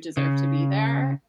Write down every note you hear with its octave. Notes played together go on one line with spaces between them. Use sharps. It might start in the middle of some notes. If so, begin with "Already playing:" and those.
C#3